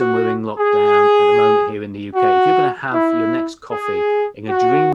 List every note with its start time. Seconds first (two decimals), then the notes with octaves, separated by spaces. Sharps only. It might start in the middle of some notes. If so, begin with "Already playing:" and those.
Already playing: F#4
0.58 G#4
2.15 F#4
2.93 E4
3.70 G#4
4.48 F#4